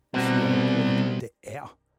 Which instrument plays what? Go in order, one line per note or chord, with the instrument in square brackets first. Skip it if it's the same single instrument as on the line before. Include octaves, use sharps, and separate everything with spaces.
[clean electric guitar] B2 [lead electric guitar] G3 C4